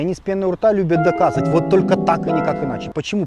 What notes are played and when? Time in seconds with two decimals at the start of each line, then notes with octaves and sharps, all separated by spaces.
0.95 E4 A4 F5
1.16 G#4
1.35 D#3 E3 C#4 G4 E5
1.80 F3 G3 B3 F#4
2.26 E4 A4 B4 E5 F5